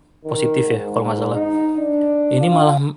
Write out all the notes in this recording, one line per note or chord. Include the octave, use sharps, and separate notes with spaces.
D#3
G#2
D#4
D4
F4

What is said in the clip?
positif ya kalau nggak salah ini malah